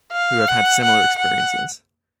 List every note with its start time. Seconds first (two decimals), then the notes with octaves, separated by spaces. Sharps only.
0.12 F5
0.48 F#5
0.83 F#5
1.18 F#5